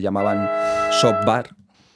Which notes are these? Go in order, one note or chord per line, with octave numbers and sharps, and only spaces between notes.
D#3 G#3 E5